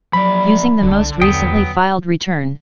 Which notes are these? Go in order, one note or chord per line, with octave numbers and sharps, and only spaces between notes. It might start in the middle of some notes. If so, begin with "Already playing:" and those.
F3 F#3 D5 B5
C2 D3
E2 F#3 B3 G5 D#6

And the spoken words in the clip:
Using the most recently filed return,